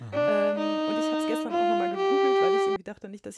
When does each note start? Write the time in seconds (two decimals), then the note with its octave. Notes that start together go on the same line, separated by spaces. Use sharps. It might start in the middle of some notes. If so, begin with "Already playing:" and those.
0.13 D4
0.58 D#4
1.50 F4
1.96 G4